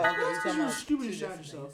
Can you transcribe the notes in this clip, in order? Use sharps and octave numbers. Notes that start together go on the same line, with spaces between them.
A5 D#6 F#6 G#6 A#6 B6